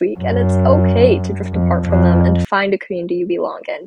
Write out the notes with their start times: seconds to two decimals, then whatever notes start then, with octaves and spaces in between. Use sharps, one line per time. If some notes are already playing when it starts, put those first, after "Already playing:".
0.19 F#2
1.53 F2
1.87 F2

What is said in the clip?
week. And it's okay to drift apart from them and find a community you belong in